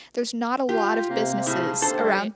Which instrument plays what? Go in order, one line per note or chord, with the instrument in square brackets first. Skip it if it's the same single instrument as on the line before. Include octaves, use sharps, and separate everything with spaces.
[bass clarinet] F4 [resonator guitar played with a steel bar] G4
[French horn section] C3 [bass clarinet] A#3
[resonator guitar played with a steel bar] A2 [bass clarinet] C#3
[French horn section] D#2 C4 [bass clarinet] D4 [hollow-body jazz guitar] A4 [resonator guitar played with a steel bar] C5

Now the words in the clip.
There's not a lot of businesses around Right.